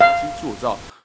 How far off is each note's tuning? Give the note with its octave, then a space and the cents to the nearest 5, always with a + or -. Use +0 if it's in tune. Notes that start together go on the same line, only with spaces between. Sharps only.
F5 -15